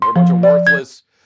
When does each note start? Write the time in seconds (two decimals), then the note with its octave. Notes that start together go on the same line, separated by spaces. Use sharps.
0.02 C6
0.16 F3
0.43 D5
0.67 G#6